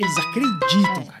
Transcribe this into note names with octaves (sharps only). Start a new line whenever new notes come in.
B5
D#6
E6
C5
B5